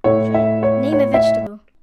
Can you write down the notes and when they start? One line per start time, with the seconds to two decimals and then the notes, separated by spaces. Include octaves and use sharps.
0.04 A2 A3 E4 C#5
0.34 E5
0.63 C#5
0.92 C#5
1.14 E5